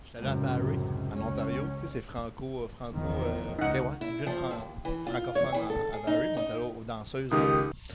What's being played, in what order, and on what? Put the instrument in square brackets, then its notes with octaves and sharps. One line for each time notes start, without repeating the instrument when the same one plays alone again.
[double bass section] C#2 F#2 A2 C3
C#2 C#4
E2 D#3 F3
[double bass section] C#2 [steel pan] D#4 F#5
[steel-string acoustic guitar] E4
F3
D#2
E3
F4
C#5
E3
A4
G#4
D#4
D#4
[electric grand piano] C#2 D#3 G4 [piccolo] D#6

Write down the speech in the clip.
J'étais allé à Barrie, en Ontario. Tu sais, c'est franco, euh, franco, euh, Ok, ouais. ville fran- francophone en- à Barrie. On était allé aux, aux danseuses là.